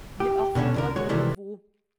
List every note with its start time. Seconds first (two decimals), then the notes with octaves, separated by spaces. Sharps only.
0.20 G4
0.55 B2 D3 B3 C#4 D4
0.74 C2 D3 A#4
0.96 G#3 F#4 C#5
1.09 C3 D#3 E3 G3 A3 C4